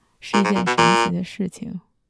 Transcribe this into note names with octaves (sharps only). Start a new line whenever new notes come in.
A#2
G#2
A#2
B2
A#2